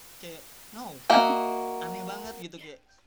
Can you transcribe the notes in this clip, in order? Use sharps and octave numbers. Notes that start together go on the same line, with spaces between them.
A#3 F#4 D#5 E5